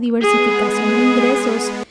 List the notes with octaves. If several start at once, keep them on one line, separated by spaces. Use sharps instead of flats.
G#3 B3 G#4
G#3 B3 G#4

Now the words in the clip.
diversificación de ingresos